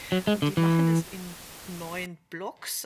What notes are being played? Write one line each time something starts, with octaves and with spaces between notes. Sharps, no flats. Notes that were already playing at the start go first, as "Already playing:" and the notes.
F#3
G#3
D3
E3